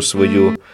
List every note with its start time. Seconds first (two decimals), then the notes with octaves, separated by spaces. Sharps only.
0.15 A3